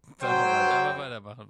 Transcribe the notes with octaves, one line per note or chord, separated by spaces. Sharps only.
F#3 C5 G5